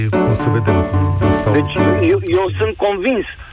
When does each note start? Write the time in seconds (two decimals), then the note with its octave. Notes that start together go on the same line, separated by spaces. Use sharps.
0.13 F#3 A3 D4
0.39 D3
0.67 F#3 A3 D4
0.93 D3
1.21 F#3 A3 D4
1.48 D3
1.76 F#3 A3 D4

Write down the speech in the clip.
o să vedem cum stau Deci lucrurile. eu, eu sunt convins